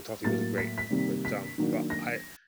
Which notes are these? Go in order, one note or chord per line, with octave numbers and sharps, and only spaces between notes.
A2 F#3 A#3 A6
B6
B6
C3 D#3 G3 A#3
B6
D#3 F#3 A#3 D4
A#6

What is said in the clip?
of Totti wasn't great. But um, but I